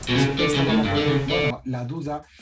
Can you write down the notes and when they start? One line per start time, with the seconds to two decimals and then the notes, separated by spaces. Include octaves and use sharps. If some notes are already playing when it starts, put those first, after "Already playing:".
0.09 B2
0.15 C#3
0.39 D3
0.54 C#3
0.69 A2
0.85 G2
0.96 D3
1.08 C#3
1.30 D3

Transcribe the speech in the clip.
Siempre estaba la, bueno, la duda